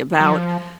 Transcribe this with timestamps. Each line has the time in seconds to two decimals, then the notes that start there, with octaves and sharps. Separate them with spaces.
0.21 F#3
0.29 F3